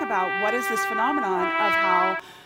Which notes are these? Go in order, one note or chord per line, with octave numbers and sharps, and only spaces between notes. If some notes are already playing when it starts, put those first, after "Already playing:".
Already playing: G4
E4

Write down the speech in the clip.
about what is this phenomenon of how.